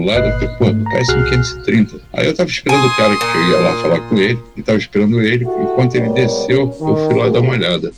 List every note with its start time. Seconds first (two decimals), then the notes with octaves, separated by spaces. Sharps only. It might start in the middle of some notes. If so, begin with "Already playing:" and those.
0.15 G1 A#2 B4 D#5 F#6 C7
0.60 G#2 A3
0.86 A#5 A#6
1.08 C2 F#4 G#4 F6 F#6 C7
2.69 G#5 C6 D#6
3.21 A#2
5.44 E4 F#4 G4 A4
5.95 G#2 B2 G3 A#4 C#5 D5
6.48 C#4
6.81 D#3
7.23 D2 A#2 A#3 F4 F#4 G#4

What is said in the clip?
lado, eu falei, pô, parece um 530. Aí eu tava esperando o cara que eu ia lá falar com ele, e tava esperando ele, enquanto ele desceu, eu fui lá dar uma olhada.